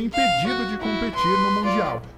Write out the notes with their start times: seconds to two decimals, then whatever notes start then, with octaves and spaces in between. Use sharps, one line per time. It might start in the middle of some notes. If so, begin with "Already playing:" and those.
0.13 F5
0.47 F#4
0.80 E4 F#4
1.15 B4 C6
1.64 F4 D5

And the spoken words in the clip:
impedido de competir no Mundial.